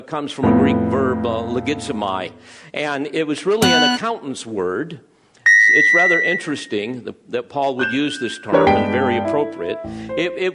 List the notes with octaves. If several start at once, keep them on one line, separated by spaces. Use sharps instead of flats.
F2 A2 B3
B3 F#6
A#6 B6
F#6 G6 E7
E3 D4 G4 A#4 B4 C#5
G2 G#3 B3 G5 B6 D7
E4
A1
C5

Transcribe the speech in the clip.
comes from a Greek verb, uh, and it was really an accountant's word. It's rather interesting that Paul would use this term and very appropriate. It, it